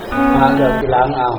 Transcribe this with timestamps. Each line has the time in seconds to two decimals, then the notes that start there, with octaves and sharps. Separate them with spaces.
0.12 B3 C#4
0.57 A3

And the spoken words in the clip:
พาเลิกทีหลังเอา